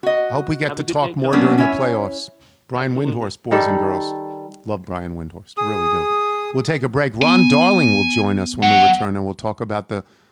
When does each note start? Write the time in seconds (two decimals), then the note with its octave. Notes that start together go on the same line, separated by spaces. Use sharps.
0.03 F#4 D#5
1.33 F#3 G3 A#3 B3 C#4 D4
1.58 C#4 D4 E4 C#5 E5 G#5
3.51 D#3 G3 A4
5.57 G#4 D#6
7.22 B3 G#5
8.63 F#3 C#5 F#5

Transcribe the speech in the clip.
I hope we get Have to talk day, more Tony. during the playoffs. Brian Absolutely. Windhorst, boys and girls. Love Brian Windhorst. I really do. We'll take a break. Ron Darling will join us when we return, and we'll talk about the